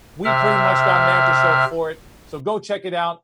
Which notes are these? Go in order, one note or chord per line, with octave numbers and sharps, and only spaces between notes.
C3 E5 F6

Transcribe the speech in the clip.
We pretty much got an after show for it, so go check it out.